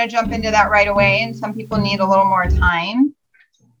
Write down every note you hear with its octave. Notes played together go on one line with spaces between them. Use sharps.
D#1 G#3 C#4
C3 A3
C3 G3 G#3
G1 C#2 F#2